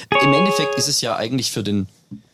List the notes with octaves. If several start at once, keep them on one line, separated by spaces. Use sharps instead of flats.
G#4 C#5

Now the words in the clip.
Im Endeffekt ist es ja eigentlich für den